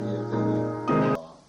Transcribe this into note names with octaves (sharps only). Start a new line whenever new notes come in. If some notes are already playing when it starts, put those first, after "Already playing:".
Already playing: A#2 G#3 D#4
A#2 G#3 D#4
C3 D#3 G#3 C4 D#4 D#6